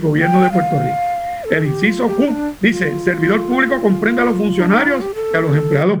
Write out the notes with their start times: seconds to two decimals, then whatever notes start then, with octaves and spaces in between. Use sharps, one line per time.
0.21 G5
0.52 F5
1.44 A4
1.65 G4
1.86 F4
2.06 G4
2.27 D#4
2.31 D4
2.69 F4
4.60 D4
4.74 D#4
4.87 F4
5.01 G4
5.15 A4